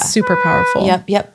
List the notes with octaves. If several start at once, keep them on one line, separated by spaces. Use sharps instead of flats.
B4